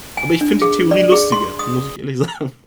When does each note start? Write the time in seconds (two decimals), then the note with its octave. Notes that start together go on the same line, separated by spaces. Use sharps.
0.17 G#5
0.41 D4
0.62 G#4
0.91 D5
1.12 G#4
1.32 C6
1.59 D#6